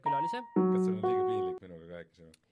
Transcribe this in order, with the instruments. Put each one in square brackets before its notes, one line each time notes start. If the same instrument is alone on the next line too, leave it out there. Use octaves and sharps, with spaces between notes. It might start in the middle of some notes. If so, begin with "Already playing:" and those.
[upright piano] A#5
F#3
F#4